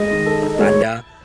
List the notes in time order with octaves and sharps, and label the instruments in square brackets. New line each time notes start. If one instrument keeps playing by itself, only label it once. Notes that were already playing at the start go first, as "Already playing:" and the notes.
Already playing: [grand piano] G#3 [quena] D#5
[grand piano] D#3
A4
D#4
[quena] D#5
[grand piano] G#3 [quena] C#5